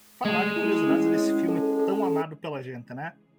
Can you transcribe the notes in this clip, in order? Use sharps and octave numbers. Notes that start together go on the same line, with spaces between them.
G#3 A3
E4
C#4
C#4
A4
A4